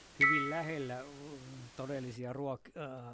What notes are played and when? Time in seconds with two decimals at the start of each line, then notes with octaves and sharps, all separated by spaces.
0.21 E6 B6 C#7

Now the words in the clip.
hyvin lähellä äh, todellisia ruok, äh,